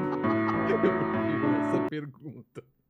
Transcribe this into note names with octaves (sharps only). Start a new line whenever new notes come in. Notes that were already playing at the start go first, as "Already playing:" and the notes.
Already playing: D3 F#3 B3
A2
A1
F#3
A2
D4
F#3